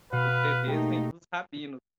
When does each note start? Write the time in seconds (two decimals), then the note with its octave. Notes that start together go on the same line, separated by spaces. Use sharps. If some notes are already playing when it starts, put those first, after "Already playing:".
0.12 B2 B4 F5 B5
0.68 A3 A#3 D#4 G4 G5